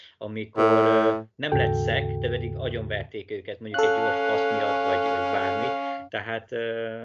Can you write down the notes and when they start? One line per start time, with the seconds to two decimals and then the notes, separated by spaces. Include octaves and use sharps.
0.57 A2
1.52 D#2 G#2 C#3 F#4 A4 G5
3.74 C#4 A4 F5 F#6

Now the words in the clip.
amikor nem lett szek, de pedig agyonverték őket mondjuk egy gyors passz miatt, vagy, vagy bármi. Tehát